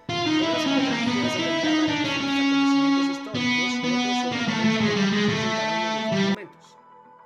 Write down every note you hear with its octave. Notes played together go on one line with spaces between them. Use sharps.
F4
D#4
E4
D#4
C#4
C4
A#3
B3
D#4
E4
D#4
D4
C#4
C#4
B3
B3
A#3
A3
A3
G#3
G3
G#3
A3
G3